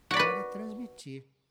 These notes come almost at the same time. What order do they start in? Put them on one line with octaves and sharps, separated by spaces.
F#4 D5 B5 B4